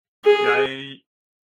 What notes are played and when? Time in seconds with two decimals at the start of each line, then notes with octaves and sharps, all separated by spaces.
0.25 G#4